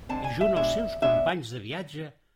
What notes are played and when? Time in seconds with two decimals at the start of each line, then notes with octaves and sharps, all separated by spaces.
0.09 D3 G#3 C4 A5
0.24 G#5
0.41 E5
0.56 B2 G#3 D4 E5
1.02 B2 G#3 D4 E5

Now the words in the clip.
i junt als seus companys de viatge,